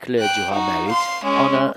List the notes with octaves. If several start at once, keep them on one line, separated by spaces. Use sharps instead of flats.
G5 F#6
D#4 F#4
F5 C6
G#3 C#4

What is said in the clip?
clergy who are married on a